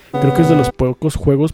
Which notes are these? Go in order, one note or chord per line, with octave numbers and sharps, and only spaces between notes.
C#3 B3
F1